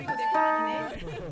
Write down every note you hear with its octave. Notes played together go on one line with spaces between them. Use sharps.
A5
D#4